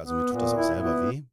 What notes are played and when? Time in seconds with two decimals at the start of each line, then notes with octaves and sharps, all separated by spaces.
0.04 B3
0.33 A#2
0.57 E4
0.77 B3